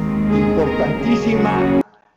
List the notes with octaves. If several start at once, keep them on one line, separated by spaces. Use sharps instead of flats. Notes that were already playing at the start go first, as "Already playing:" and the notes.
Already playing: D#2 D#3 G#3 C4
G#4
A#4
D#2 C#3 F#3 A#3 C#4 G#4
F#4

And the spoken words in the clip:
importantísima